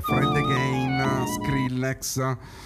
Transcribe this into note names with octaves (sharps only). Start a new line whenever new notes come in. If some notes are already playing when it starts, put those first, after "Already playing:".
D#6
D2 D3 F3 D6
D#6
D6
D#6
B5
G#5
F#5
A#1 G#2 F3 B5
A#5
B5
B5